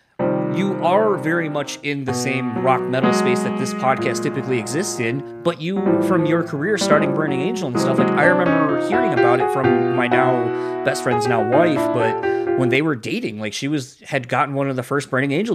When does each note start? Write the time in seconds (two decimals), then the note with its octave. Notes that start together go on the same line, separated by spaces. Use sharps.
0.19 C3 D#3 F3 G3
2.08 B2
2.56 F#3
3.03 F#3 G#3
3.98 A#2
5.76 F#3
5.86 A2 E3 F3 G3
6.18 F3
6.81 G3
6.91 G#3
7.00 F3 G3
7.28 F#3
7.75 C3 E3 F#3 G#3
7.98 F#3 G#3
8.22 C4 D4
8.46 C#4 D#4
8.69 D#4 F4
8.92 E4 F#4
9.16 F4 G4
9.40 F#4 G#4
9.63 B2 F4 G4
10.11 E4 F#4
11.11 G#4
11.25 G4
11.38 F#4
11.52 A#2 D#4 F4
11.76 D4 E4
12.00 G4 A4
12.23 F4 G4
12.47 F4 G4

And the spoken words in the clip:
you are very much in the same rock metal space that this podcast typically exists in, but you, from your career starting Burning Angel and stuff, like I remember hearing about it from my now best friend's now wife, but when they were dating, like she was, had gotten one of the first Burning Angel